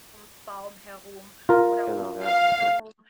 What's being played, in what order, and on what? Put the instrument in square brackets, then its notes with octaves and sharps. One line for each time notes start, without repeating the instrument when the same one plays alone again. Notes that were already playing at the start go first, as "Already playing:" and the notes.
[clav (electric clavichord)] F4 A#4
[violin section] F5